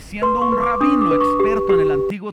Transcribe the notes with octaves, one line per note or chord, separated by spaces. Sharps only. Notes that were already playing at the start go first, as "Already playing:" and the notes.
B4 C6
C#6
B4
D6
D4 D#6
D6
B4
C#6
G4
G4